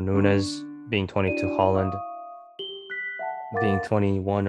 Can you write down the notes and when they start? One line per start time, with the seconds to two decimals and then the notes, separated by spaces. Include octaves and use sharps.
0.13 D3 D4 C#6
1.27 D4 E4 F#4 D5 D#7
1.75 E5 F5 C#6 D#6
2.59 G4 F#7 G7
2.90 F#6 B6
3.19 E5 F#5 A5
3.54 A#4 F5 F#5 C6 D6 A6